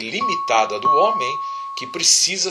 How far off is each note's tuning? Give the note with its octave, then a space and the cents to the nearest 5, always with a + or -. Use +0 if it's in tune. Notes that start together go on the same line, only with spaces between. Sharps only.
C#6 -5
C#6 -15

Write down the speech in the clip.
limitada do homem que precisa